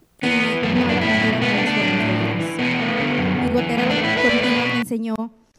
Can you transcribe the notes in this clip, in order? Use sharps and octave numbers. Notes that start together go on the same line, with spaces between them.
E3 B3
E3
F#2 A3
B3
F#2
D4
A3 E4
B2
A3 B3
D4
A3
D4
F#3
A2
E3
E3
B2 B3
A3
D3
F#2
E2
E3
A3 B3
D4
A3
E4
E2 B4
D5
A3
B4
B2